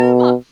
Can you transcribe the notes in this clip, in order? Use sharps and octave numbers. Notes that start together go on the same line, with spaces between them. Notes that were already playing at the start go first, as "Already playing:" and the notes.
Already playing: B2